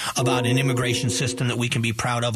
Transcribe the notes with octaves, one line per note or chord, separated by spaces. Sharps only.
C4 F4 F#4 A#4 B4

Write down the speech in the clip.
about an immigration system that we can be proud of.